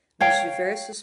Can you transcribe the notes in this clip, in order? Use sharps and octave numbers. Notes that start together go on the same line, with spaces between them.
C#5 F5 G5